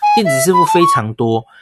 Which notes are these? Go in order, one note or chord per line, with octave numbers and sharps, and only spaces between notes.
G#5
E5
B5
A5
C#6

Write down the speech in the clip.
电子支付非常多，